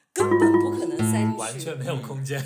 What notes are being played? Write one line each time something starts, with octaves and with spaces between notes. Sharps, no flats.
G#2 F#4
F4
E4
F4
A2